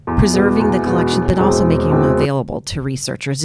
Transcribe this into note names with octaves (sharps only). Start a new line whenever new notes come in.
E2
B2 G#3 B3
E2
B2 G#3 B3
E1
E2 B2 G#3 C4
E1
E2 B2 G#3 C4